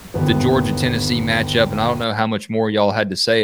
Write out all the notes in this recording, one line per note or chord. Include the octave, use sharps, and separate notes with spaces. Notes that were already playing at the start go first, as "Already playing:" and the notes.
G1 D#2 B3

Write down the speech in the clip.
the Georgia Tennessee matchup, and I don't know how much more y'all had to say